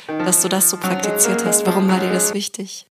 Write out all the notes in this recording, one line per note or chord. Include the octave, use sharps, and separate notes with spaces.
D#3
F3
F#3
G#3
A#3
G#3
F3
F#3
G#3